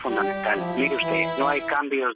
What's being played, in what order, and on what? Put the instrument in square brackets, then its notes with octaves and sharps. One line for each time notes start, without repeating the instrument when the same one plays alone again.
[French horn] G3 [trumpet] G4
[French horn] F3 [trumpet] E4
[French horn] E3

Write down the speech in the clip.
fundamental. Mire usted, no hay cambios